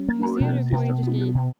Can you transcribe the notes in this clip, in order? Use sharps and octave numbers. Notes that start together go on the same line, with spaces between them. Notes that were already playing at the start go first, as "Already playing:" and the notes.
Already playing: C#4
A#3
B2
B2
B3
B2